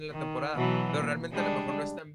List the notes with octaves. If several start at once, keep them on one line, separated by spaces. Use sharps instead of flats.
D#3
B2 E3 F#3
A#3
G3 G#3 D4